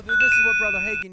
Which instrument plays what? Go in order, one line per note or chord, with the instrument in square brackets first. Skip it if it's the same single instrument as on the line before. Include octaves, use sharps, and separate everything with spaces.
[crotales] F#6
E7
D#7